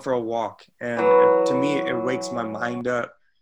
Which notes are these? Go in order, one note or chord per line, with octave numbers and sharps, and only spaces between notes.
E3 F#3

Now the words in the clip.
for a walk, and to me, it wakes my mind up